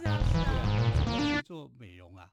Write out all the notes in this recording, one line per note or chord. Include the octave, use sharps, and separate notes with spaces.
G#2
E1
E3
D#1
G#2
A#2
D2
A#3
D4